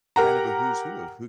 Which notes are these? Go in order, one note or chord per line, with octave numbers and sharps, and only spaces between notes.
G4 A#4 F#5 A#5